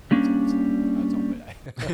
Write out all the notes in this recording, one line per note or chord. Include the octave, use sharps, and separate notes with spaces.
G3 A#3 C#4 D4